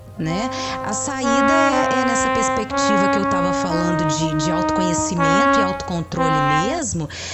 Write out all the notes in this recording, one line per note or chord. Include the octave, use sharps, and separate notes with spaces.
C4
C#4
C4
C#4
C#4
D#4
D#4
C#4
C4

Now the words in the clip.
né? A saída é, é nessa perspectiva que eu estava falando de, de autoconhecimento e autocontrole mesmo,